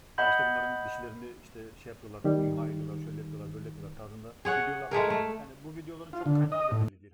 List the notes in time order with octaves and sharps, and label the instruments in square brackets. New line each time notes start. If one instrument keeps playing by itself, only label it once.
[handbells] D#5 F#5 B5 G6
[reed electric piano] D#3 G3
[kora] G#4 C#5 F#5
G#3 A3 G#4 A#4
A3
[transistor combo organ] F4
D3
D#5
A2